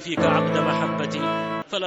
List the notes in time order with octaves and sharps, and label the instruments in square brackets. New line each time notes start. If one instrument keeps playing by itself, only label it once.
[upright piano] A2 E3 A3 C4 [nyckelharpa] D4
[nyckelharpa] E4
E4